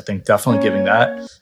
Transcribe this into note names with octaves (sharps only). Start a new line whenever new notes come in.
A#3 C#4 C#5